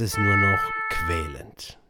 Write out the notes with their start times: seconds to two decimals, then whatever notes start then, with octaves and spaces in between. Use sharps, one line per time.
0.13 A4
0.64 A4